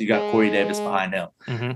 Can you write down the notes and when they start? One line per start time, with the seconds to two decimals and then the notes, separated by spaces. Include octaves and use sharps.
0.12 G#3
0.77 G#3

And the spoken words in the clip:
You got Corey Davis behind him, mm-hmm.